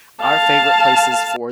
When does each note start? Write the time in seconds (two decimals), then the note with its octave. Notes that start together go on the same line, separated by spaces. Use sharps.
0.22 F5 A5